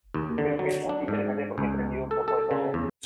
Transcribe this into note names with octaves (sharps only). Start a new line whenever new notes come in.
D#2
D3
F#3
D4
G#2
C#2
A4
A4
C#3
E2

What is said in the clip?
creo que es así interesante porque he aprendido un poco de todo